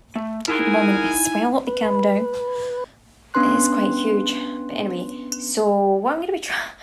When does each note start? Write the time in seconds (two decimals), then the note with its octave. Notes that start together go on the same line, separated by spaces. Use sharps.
0.16 A3
0.48 D#4 E4 F#4 G#4 A#4 G#5 C6
1.67 B4
3.34 B3 C#4 D4 B4 C6 F#6